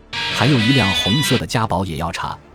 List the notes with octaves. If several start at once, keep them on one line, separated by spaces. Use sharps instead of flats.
C#3 A#3
B1 F#2
B3
B5
G3 F4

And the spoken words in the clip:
还有一辆红色的嘉宝也要查，